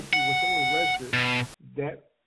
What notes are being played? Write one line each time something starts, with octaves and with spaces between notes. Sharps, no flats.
F#5
B2